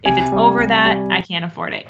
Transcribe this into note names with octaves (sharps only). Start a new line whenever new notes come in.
C3 G#5
G3
G3
G3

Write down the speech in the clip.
If it's over that, I can't afford it.